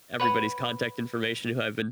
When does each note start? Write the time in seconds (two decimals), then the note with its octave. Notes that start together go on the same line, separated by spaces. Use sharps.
0.20 B4 C#5 F#5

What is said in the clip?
everybody's contact information who I've been